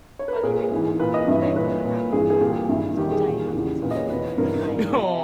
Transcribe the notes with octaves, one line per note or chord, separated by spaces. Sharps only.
C#5
B4
A#4
A#2 G#4
G#2 E3
A#2 B4
D#5
G2 E3 E5
C#5
A#2 B4
A#2
G2 E3 G#4
G#4
A#2 G4
G2 D#3 E4
E2 D#3 G4
G#4
A#2
E2 C#3 E3
A#2 B4
D#5
C#5
E2 B2 B4
G2 E3 A#4
G#2 D#3